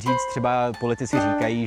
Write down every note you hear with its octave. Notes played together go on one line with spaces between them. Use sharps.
C5 B5 C6
A5
D4 A4 D#5 G5
A#4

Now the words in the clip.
říct, třeba politici říkají,